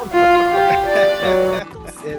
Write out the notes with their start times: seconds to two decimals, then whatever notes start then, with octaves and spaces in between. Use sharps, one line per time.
0.13 F4
0.52 G4
0.87 D5
1.26 F#3